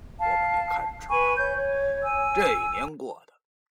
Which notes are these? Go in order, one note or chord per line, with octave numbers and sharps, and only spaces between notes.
F5 A5
B4 G#5 B5 C#6
C#5 G6
C#5
G#5 E6